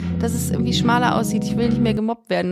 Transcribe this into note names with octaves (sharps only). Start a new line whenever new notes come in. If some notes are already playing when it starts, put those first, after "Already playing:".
Already playing: F2 G#3
B3
C#3
F#3
D#3
D#4
G#3
B3
C#2
G3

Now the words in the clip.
dass es irgendwie schmaler aussieht. Ich will nicht mehr gemobbt werden.